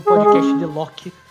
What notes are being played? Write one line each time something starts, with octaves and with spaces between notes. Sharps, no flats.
G#4
G#3
G#4
C#4